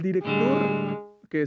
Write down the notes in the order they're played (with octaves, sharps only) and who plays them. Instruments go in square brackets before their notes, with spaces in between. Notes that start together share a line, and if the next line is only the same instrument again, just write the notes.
[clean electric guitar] A2 D3 G3 [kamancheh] G#3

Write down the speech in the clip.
director, que